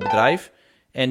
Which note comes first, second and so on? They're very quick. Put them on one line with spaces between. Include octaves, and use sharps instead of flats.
B4 A5 G5